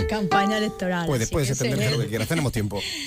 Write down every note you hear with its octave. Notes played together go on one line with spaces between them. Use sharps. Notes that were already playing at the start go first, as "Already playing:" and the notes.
Already playing: A4
G4